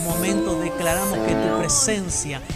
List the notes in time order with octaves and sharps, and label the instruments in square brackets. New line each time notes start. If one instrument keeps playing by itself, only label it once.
[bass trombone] A2 [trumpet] C5
[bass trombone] A2